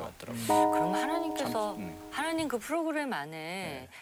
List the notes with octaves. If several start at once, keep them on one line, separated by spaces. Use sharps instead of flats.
D#4 G#4 D#5 F#5 A#5 B5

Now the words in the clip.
왔더라고요. 그럼 하나님께서 참, 음. 하나님 그 프로그램 안에 네.